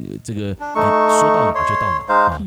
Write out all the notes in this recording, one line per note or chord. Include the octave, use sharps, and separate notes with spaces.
D4
A3 D#4 C#6
C#5 C6
G#3 D#4 C5 F5